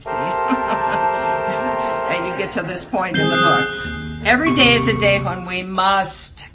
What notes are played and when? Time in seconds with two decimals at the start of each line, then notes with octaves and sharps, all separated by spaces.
0.06 A3 G4 A#4 C5 A5
3.14 C4 G#4 G6 C7 G7
3.30 D#6 F#6 C7
3.84 D#2
4.47 G#1 D#2 C3 C#6